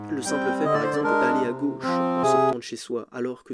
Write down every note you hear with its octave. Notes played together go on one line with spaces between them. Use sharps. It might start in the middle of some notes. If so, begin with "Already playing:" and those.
Already playing: G#2
G3 C4 G5
D3 D#5
D5
C5
D5
G#3 D4 A#4
C3
F3 C4
C3 G#4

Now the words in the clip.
Le simple fait, par exemple, d'aller à gauche en sortant de chez soi, alors que